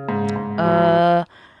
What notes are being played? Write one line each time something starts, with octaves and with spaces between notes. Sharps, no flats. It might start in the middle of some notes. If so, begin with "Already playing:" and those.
Already playing: C#3
G#2
G#2
F#3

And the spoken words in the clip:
uh,